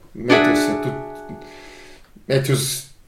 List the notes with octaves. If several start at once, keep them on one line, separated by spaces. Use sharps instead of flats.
D4 F#4 G#4 E5